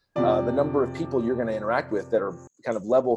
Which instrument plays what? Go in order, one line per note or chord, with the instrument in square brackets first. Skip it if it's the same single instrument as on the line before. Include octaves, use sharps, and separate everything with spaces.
[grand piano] F2 C3 F3 D5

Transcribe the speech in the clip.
uh, the number of people you're going to interact with that are kind of level